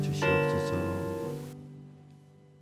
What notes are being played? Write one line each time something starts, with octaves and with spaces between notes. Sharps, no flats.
F4 A#4 C#5 A5 B5 A6